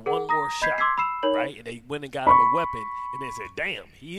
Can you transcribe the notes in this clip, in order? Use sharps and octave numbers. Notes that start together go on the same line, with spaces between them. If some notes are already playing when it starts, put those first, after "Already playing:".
G#4 A#4 F#5
A#5 D#6 A#6
D#5 B5 G6 G#6 B6 C7
C6 D6 E6 G#6 B6 C7
B5 E6 C7 E7
D#4 A#4 C#5 B5 F#7
B5 C#6